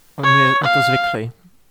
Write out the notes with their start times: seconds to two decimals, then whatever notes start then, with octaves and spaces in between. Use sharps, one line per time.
0.23 C#5
0.64 F5